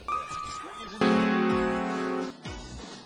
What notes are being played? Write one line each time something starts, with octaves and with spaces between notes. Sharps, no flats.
D6 D#6
F#3 A3 C4 F#4 G#4